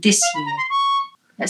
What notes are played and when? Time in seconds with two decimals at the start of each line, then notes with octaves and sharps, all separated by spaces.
0.21 F5
0.34 B5
0.46 A#5
0.57 C6
0.69 C#6